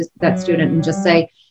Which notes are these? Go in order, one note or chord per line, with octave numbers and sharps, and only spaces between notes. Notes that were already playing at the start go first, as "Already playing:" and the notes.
F#3
G3